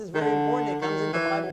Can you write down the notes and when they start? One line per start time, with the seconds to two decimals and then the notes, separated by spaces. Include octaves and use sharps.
0.14 D#3
0.21 D3
0.82 D#3
1.13 E3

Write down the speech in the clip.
is very important. It comes into Bible